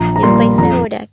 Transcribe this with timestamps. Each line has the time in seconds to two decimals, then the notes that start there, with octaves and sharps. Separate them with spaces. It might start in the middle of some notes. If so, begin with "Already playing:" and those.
Already playing: A#1 A#5
0.16 A#5
0.23 A#2 G3 A#3 C6
0.58 F2 A#5